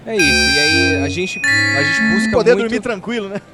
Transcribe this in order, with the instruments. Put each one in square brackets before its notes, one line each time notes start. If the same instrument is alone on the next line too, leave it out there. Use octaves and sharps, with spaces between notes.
[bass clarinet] D2 [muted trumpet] G5 [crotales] D#7
[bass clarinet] F#2
[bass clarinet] G#2 [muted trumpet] C#4 [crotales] A6 B6
[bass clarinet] A3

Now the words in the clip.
É isso. E aí a gente a gente E busca poder muito dormir tranquilo, né?